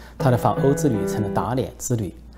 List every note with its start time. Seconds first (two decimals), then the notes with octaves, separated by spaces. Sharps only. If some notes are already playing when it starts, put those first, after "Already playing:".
0.20 E3
0.57 E3
0.94 G3